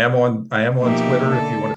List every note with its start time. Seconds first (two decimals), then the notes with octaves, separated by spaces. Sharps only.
0.82 B2 F3 A#3 D#4 G4 E5
1.29 D3 A4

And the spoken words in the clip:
am on I am on Twitter. If you want